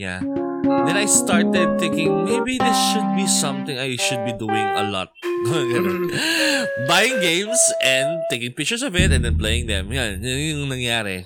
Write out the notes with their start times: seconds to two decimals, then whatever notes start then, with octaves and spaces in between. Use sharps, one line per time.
0.21 C#4
0.36 F4
0.64 C#4
0.78 F4
1.15 B3
1.33 G#3
1.55 C#5
1.92 D4
2.05 G4
2.30 A#4
2.60 G3 C4
3.99 G3
4.48 G4
5.23 F4
6.38 C#5
7.09 C5
7.47 E5
8.99 E1 D#2